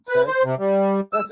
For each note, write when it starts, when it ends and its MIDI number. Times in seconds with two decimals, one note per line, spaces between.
0.09 0.22 71
0.27 0.43 72
0.43 0.55 48
0.59 1.00 55
1.13 1.24 88